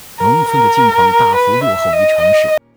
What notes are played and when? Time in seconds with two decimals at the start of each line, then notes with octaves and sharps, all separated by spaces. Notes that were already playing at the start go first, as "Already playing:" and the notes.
0.19 A#4
0.49 A#4
1.35 B4
1.63 E5
1.93 D#5
2.21 D#5